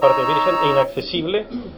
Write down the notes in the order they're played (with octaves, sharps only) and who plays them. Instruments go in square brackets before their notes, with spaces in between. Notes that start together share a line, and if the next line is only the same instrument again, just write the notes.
[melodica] D#4 C#5 A#5 E6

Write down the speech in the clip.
parte virgen e inaccesible